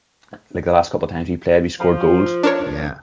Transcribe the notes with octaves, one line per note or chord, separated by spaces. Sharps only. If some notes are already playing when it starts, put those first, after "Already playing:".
F3
D4 A#4 C#5